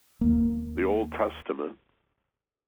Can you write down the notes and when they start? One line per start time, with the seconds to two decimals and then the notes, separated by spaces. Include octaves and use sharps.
0.21 D#2 A#3